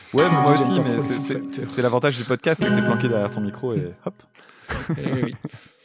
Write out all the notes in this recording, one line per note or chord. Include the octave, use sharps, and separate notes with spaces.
G3 B3 C#4 F#4 D5 D#5
B2 G#3 F#6 G6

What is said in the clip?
Ouais, mais moi aussi, mais c'est- l'avantage du podcast, c'est que t'es planqué derrière ton micro et hop. Eh oui, oui.